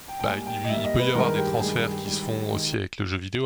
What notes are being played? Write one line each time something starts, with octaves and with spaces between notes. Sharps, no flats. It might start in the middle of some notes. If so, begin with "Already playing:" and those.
G5
G5
G#2 G3 A#3 G#5
G5
D#5
G#2 G3 A#3 E5
D#5
B4
G2 D#3 G#3 A#4
G4
G2 D#3 G#3 G#4
G#4
G4
G2 D#3 G#3
D#3 G#3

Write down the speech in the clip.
bah, il, peut y avoir des transferts qui se font aussi avec le jeu vidéo.